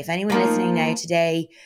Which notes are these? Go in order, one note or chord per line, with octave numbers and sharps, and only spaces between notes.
F3 A#3 D#4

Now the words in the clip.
If anyone listening now today